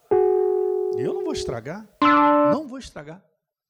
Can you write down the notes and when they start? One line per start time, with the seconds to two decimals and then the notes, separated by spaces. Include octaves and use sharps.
0.11 F#4 G#4
2.02 D4 C6 E6